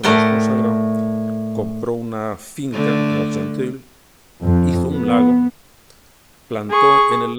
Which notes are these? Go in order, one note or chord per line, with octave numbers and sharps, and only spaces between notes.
A2 A3 A#4 D5 F#5 G5
D3 A3
F2
B3
G#4 C#6